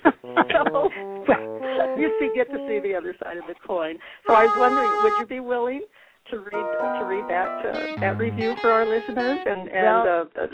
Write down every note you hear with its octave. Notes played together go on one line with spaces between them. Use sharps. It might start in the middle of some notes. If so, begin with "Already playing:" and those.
B2
D#3
G3
A2
C4
A4
C#4
G#4
F4 A#4 D#5
B3 A#4 G5
B4
D5 E5
D#4
G#2
G4
G#4
F#4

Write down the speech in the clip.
so you see, get to see the other side of the coin. So I was wondering, would you be willing to read to read that uh, that review for our listeners and and Well, uh,